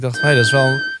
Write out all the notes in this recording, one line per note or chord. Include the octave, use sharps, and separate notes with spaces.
G6